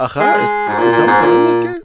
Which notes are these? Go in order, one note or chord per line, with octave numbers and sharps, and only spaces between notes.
G#3
G#3
G#2
A#2
A#2
G#2
A#2